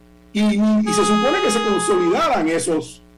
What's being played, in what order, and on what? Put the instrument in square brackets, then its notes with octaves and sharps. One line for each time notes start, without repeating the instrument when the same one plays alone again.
[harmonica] G#4